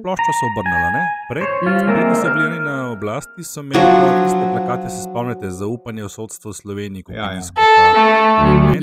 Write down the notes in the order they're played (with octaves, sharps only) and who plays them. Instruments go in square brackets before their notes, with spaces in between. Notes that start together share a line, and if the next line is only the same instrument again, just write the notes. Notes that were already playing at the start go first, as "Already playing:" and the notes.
[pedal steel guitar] A#5
G#5
C5 C#5
F4
G#3 A#3 C4 A#4 E5
F6
[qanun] F3 F#3 D4
[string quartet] A4
A3
D2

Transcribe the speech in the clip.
-huh. ploščo so obrnili. Pred, mm. Predno so ja. bili oni na oblasti, so imeli pa tiste plakate, se spomnite, zaupanje v sodstvo v Sloveniji, kot ja, ja. pa. Mm -hmm.